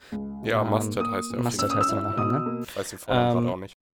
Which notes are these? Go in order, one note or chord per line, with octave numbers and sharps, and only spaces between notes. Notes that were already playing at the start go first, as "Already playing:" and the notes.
C#2
B2
A#3
A#3 D#6
A#2
C#4 E6
D#6
E6
E4
B2 D#6
A#3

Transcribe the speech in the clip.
Ja, ähm, Mustard heißt er. Mustard heißt der Nachname, ne? Weiß den Vornamen ähm, gerade auch nicht.